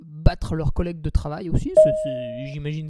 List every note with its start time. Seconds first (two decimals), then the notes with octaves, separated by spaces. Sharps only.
1.77 D#5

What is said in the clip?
battre leurs collègues de travail aussi. J'imagine